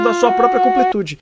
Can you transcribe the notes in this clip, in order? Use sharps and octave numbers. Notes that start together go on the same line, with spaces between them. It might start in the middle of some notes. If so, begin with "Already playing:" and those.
Already playing: F4
F#4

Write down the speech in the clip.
da sua própria completude.